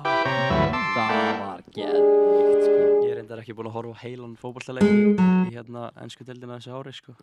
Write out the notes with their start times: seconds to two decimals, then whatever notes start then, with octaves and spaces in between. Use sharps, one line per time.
0.05 E4 G4 B4 G5 D6
0.25 C3 C#5 G5 A#5
0.50 D2 G2 E3 F#3 B4 E5
0.73 A5 C6 D6 E6
1.09 A3 A#3 E4 D5 F#5 G5
1.79 G#3 D4 G4 G#4
4.81 G#3
5.18 F#3